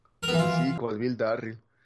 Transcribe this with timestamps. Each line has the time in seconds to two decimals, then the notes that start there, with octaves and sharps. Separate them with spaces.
0.23 A#4
0.28 B3
0.33 E3
0.39 F4